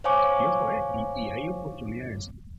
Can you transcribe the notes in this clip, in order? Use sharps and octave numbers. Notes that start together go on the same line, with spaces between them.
C5 C#5 F5 G#5 C#6 D6